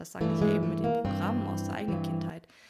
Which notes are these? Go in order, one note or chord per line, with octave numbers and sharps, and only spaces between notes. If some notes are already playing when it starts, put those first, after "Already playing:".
G2 E3 A3
G#3
A3
A#3
G2 E3 C4
G2 E3